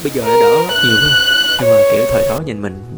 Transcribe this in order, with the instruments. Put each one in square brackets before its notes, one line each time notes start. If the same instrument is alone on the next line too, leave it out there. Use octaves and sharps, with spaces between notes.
[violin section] A#4
F#6
C#5